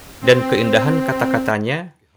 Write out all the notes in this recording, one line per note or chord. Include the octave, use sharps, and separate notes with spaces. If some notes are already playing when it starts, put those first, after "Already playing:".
C4